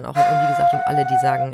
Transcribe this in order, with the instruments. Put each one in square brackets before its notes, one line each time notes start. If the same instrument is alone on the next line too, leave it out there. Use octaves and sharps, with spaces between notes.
[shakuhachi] F5
F#5
F5